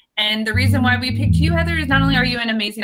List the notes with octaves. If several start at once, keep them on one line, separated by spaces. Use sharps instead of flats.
G2
A#3
G#2
E2
A1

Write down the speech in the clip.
And the reason why we picked you, Heather, is not only are you an amazing